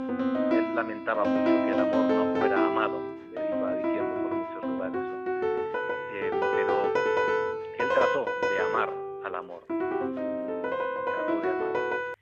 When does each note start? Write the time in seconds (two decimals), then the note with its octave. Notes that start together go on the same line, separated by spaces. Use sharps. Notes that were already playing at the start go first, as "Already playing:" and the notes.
Already playing: C4
0.09 B3
0.19 C4
0.35 D#4
0.51 E4
1.14 D#4
1.25 C4
1.35 D#4
1.46 E4
1.73 C4
1.78 D#4
1.93 C4
2.09 A4
2.35 A4
2.41 G4
2.56 E4
3.37 D#4
3.52 C4
3.67 D#4
3.84 E4
3.99 F#4
4.16 E4
4.31 E4
4.63 C4
4.79 C4
4.94 F#4
5.26 F#4
5.42 A4
5.57 A4
5.74 B4
5.89 B4
6.22 A4
6.32 G4
6.42 B4
6.53 A4
6.69 G4
6.84 A4
6.95 B4
7.06 A4
7.17 B4
7.28 A4
7.80 B4
7.90 C5
8.01 B4
8.27 B4
8.43 B4
8.59 A4
8.75 G4
9.70 E4
9.80 F#4
9.91 G4
10.01 C4
10.17 D#4
10.48 A4
10.64 B4
10.72 C5
10.80 B4
10.96 C5
11.07 B4
11.17 D#4
11.28 E4
11.43 F#4
11.60 A4
11.75 B4
11.91 B4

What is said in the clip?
él lamentaba mucho que el amor no fuera amado, iba diciendo por muchos lugares, ¿no? Eh, pero él trató de amar al amor, mm, trató de amarle,